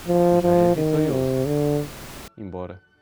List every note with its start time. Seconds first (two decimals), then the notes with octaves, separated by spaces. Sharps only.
0.08 F3
0.43 F3
0.76 D#3
1.11 C3
1.46 D3